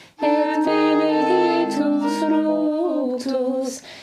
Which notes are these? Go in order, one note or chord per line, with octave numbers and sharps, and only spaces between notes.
D#4 A4
D#3 G#4
C4 A4
G#3
D#4 A#4
E3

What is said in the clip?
et benedictus fructus